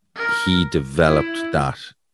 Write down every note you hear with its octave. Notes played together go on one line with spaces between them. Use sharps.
A#4
E4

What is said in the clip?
he developed that